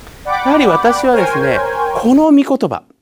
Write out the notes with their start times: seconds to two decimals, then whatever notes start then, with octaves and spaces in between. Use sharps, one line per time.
0.25 D5 F#5 G5 B5 D6
1.12 A#4 C5 C#5 G5 G#5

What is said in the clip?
やはり私はですねこの御言葉